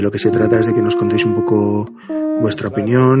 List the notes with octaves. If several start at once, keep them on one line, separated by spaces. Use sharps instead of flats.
F4
D#4